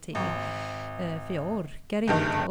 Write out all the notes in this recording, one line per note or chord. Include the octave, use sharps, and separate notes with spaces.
G#1
F#1 G2 D#3